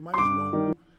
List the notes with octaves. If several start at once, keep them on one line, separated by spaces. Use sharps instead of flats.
C6
G2 D6
D#3 G3